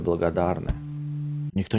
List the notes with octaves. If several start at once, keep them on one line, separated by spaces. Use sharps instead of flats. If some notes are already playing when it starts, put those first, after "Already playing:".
Already playing: D#3
D3